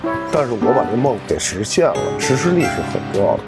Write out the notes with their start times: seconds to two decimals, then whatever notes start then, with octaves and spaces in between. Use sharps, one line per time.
0.04 E4 C#5
0.61 A#3 B3 D4 G4 A4
1.95 G#2 C#3 F#4 G#4
2.23 A4
2.60 E5 F5 G5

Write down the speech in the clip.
但是我把这梦给实现了，实施力是很重要的。